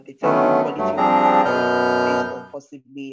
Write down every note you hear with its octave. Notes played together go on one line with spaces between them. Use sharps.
D3 D#3 F#3 A3 B3 C#4
G2 F#3 A3
F3 G3 C4 D4 G#4 A#5
F#2 B2 B3 F6 G6